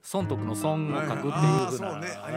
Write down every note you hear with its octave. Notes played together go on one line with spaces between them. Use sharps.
G#2
G3
E5
E4
E5
D#3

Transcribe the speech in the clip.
損得の損を書くっていうふう